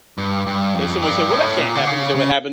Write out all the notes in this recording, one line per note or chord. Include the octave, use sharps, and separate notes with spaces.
G2
G2
F2
G2
A2
A#2
D3
C#3
C#3